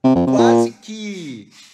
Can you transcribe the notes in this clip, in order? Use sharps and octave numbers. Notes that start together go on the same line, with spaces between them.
C3
F2
C3
A#2